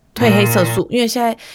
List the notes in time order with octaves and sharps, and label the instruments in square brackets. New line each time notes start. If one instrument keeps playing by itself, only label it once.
[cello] A#2